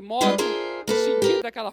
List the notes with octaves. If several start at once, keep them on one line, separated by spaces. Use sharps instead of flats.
G3 G#3 D4 F4 B4 D#5
D4 F4 G#4 A#4 C5 E5
A#3 A4 B4
G4 A#4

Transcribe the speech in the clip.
modo, sentir daquela